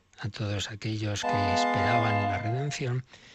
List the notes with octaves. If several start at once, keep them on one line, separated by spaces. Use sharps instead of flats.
G#3 B3 F5 A5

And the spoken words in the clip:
a todos aquellos que esperaban la redención